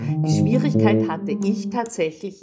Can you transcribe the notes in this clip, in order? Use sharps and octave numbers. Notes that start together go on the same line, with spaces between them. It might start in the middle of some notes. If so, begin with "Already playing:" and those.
Already playing: D3
D#3
D#3
G#2 E3
G#3
A2
G3
G#3
G3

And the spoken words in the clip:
Mhm. Die Schwierigkeit hatte ich tatsächlich